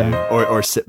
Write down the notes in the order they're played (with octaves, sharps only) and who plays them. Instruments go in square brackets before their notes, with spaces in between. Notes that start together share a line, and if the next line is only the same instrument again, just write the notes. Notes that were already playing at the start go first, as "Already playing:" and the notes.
Already playing: [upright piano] A#2
C5 D#5
C5 D#5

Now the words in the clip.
yeah. or or sit